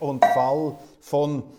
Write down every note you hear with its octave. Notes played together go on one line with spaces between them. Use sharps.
F5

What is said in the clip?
und Fall von